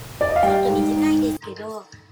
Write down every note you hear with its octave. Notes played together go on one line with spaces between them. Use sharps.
D5
D#5
F5
G3 G5
G#2
G#2